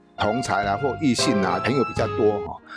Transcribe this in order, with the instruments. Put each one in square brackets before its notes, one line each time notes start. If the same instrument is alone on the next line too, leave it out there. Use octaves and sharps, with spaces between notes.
[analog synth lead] F5
[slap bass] G1
[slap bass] A2 C3 E3 [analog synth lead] G4 [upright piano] C5 E5 C6
[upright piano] G#5 [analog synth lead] E6
[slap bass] G2 F#3 C#4 [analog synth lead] G#4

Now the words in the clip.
同才啦，或异性啊，朋友比较多哈。